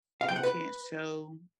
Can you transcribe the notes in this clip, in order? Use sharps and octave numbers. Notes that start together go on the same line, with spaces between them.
F5
G5
F#5
B4